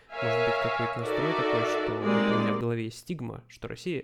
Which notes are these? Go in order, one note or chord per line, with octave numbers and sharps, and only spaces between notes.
A#4 C#5 E5 F5 G#5
D#4 F#4 A4 A#4 D5 E5
G3 G#3 A#3 C4 D#4 D5